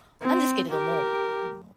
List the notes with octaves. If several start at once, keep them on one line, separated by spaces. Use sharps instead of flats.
C4
G4 A#4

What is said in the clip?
なんですけれどもあの